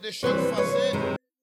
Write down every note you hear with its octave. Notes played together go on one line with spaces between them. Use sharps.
C3 E3 G3 C4 B4 C#5
B4 C#5
C3 D#3 G#3 C4